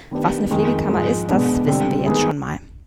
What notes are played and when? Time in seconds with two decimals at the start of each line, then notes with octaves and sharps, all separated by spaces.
0.11 D#3 B3 D4 G4
0.50 F2 D#3 G#3
0.89 G#2 F3 G#3
1.28 B2 G#3 B3 D4
1.68 D3 G3 C4
2.06 D#3 G#3 B3 D#4 G#4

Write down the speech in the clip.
Was eine Pflegekammer ist, das wissen wir jetzt schon mal.